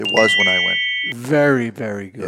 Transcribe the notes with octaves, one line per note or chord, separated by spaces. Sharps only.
F7
B6
G7
C#7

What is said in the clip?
It was when I went. Very, very good.